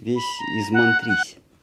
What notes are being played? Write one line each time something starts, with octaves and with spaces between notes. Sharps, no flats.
B5
A#5
F#5
F#5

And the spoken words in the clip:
весь измантрись